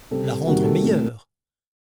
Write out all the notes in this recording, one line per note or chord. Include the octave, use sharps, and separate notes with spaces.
C3 G3 C4 A4
C3 D#3 G3 A#3 F#4
A4
A2 A3 C4